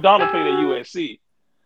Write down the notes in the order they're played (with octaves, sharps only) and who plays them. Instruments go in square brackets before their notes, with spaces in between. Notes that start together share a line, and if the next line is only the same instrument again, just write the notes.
[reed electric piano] G4 G#5 E6
[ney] F#4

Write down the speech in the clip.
Donald played at USC.